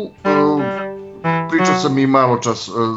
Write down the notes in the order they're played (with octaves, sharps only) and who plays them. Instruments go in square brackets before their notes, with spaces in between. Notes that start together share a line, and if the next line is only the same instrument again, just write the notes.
[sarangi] G3
G3
E3
F#3